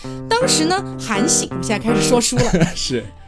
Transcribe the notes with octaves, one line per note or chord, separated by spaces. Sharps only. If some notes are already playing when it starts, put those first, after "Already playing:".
C3
D#3 G3 B3
C3
D#3 G3 B3
C3
D#3 G3 B3